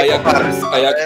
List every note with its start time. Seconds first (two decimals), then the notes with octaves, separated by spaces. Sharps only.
0.08 F1 G2 E5
0.25 E2 G2 F3 C#4 F#5 D7
0.43 D3 F#3 G3 C#4
0.62 E5 C#6 D6